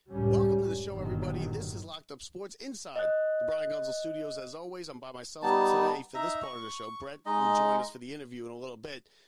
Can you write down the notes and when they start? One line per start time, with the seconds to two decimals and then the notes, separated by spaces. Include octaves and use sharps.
0.10 F#1 C#2 F#2 A2 G3 C#4
0.89 G1 A#2 D#3 F#3
2.96 D#5 F#6
5.42 G3 B3 D#4 A5
6.14 D#4 E5 A#5
6.43 C#6
7.26 G#3 D#4 D#5